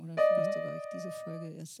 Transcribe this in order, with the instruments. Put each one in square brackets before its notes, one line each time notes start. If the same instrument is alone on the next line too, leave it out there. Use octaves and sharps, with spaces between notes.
[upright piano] D5 D#5